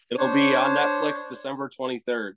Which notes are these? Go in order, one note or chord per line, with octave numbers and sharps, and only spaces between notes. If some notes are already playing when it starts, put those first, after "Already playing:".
D4 C5 C#5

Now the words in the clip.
It'll be on Netflix December 23rd.